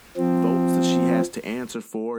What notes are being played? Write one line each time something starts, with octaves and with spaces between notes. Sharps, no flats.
F3 C4